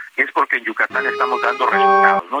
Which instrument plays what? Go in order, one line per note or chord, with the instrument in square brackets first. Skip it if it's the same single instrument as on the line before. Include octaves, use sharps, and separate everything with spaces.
[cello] G#4
[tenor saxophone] G3 [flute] G5 [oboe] C#6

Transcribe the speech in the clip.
es porque en Yucatán estamos dando resultados, ¿no?